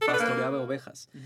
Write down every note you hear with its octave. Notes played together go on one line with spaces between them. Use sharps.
A4
D4
B4
A#3